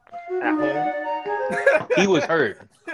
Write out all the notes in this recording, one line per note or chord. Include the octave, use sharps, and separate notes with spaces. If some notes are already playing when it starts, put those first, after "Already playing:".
F5
F#4
D#4
D5
F#5
D5
A#5
G#4
C5
F5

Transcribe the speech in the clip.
at home. He was hurt.